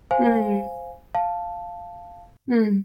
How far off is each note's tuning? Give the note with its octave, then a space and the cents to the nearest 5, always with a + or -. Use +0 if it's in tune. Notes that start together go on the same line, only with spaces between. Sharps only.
C5 +0 F5 +0 G#5 +0
F5 +0 A5 +0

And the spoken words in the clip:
Hmm. Hmm.